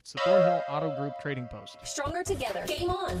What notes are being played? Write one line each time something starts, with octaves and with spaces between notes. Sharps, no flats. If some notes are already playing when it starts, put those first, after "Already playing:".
C#5 D#5 F5 B5 E6 G6